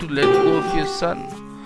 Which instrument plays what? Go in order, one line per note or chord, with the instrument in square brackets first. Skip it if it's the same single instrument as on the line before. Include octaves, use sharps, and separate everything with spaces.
[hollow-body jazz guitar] G4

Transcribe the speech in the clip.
to let go of your son.